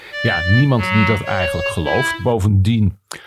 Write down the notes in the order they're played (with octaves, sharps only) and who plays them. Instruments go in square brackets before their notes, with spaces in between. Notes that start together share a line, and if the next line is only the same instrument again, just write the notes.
[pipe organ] D5
F#3
C#5
E4